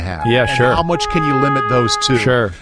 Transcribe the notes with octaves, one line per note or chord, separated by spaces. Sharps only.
G#5
G#4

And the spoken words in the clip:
have? Yeah, And sure. How much can you limit those two? Sure.